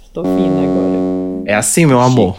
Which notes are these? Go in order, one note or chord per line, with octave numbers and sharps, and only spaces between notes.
F#2